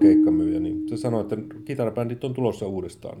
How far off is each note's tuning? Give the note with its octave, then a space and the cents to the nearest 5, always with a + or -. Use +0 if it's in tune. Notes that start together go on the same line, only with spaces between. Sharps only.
D#4 -10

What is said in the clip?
keikkamyyjä, niin se sanoi, että kitarabändit on tulossa uudestaan.